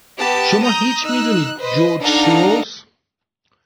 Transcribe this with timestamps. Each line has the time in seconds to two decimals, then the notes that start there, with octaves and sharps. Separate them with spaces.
0.19 B3 G4 A5
0.62 A#5 D#6 G6
1.04 D#4 E6 F#6
1.58 B4 C5 D#5
2.02 D4 D#4 A4 F5 F#5 A#5